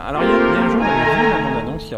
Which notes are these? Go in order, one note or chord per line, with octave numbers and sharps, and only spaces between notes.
A3 A#3 C4 F4 G4 A#4
D#3 A3 G#5 A#5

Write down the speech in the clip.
Alors, il y a, y a un jeu, on avait vu la bande-annonce, il y